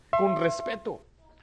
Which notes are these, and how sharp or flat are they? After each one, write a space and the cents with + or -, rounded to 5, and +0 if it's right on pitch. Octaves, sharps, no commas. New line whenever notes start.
E5 +30 C6 +30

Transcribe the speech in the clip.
con respeto.